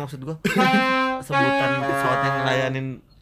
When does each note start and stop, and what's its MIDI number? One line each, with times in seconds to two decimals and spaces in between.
0.58 1.17 60
1.32 1.75 61
1.80 2.75 49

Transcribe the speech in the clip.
maksud gue sebutan pesawat yang ngelayanin